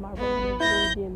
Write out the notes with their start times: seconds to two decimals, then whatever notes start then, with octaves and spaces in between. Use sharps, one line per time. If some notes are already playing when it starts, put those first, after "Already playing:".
0.18 B3
0.60 E4 G6 A#6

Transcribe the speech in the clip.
my relatives really did